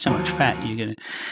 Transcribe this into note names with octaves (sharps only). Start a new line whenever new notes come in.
D#2 F3 F#3